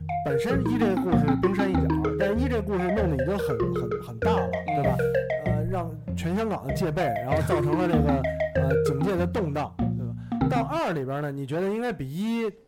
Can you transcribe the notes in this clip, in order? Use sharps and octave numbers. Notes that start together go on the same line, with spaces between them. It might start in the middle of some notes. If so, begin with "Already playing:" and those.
Already playing: F2 D#3
F5
A#4
C2 A#2 F3 G#4
D#4
A#3
C4
C2 A#2 F3 A#3
C4
F4
C4
D#2 D#3 C4
D#4
G#4
C5
D#2 D#3
F5
D#5
D#2 D#3 C5
C5
A#4
G#4
C2 C3 F3 F4
G#4
G#4
F2 F3 A#4
C5
D#5
F5
C2 C3 F3 D#5
A#4
C5
D#5
C2 A#2 F3 D#5
F2 F3
C2 C3 D#3 D#5
F5
D#5
F2 C3 D#3 D#5
F4
D#4
D#2 D#3 A#3
C4
D#5
D#5
F2 D#3 C5
A#4
G#4
C4
F2 F3
C2 A#2 F3 A#3
A#3
C2 C3 D#3 C4
C4